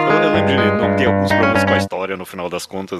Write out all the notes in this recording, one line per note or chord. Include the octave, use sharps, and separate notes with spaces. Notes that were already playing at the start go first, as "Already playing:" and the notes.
Already playing: D#3 F4
G#3
G2
G#3
G2
G2
G2 D#4
C#4
G2 C#4
C#4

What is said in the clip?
Eu, eu lembro de não- ter alguns problemas com a história no final das contas,